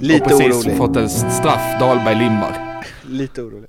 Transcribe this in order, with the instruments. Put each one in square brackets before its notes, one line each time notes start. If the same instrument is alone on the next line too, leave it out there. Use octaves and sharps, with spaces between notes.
[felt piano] G4 F5 G5
A1 D#2
[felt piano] B2 F#3 [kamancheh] E4 G5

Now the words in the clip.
Lite och precis orolig. fått en straff, Dahlberg limmar. Lite orolig.